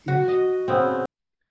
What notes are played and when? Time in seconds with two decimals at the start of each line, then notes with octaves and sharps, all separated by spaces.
0.08 F#4
0.28 D#5
0.68 C#3 B3 C4